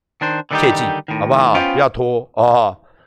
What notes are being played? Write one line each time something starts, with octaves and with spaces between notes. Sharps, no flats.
D#3 D4 C5
D3 D#3 G3 D4 D#4 G4
A2 D#3
B3 C#4 F4 C5 G5